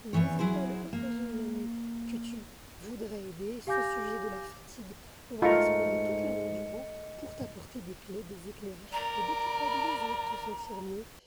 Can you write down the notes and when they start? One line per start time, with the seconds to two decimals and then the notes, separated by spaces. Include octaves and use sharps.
0.13 E2 A2 E3 C#5
0.39 F#3 E4 G#4 C5
0.93 A#3
3.67 G4 F5 G#5 D6 G6 A#6
5.42 G#2 A3 F4 A#4 D#5 C#7
8.92 A#4 D5 A#5